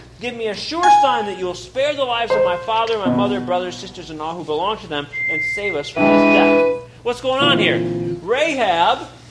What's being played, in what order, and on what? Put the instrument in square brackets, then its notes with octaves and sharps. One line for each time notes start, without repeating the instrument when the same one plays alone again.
[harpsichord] G#5
[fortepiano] C5
B2
[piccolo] C7
[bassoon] E3 [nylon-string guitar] G#3 D4 G5 [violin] B4 [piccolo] D#7
[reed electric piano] A#2 D3 E3 C4 F4